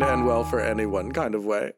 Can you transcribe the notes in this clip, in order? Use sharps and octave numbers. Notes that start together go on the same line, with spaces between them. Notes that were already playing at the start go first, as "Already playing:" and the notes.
D#2 D#3 G#5 D6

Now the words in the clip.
to end well for anyone kind of way.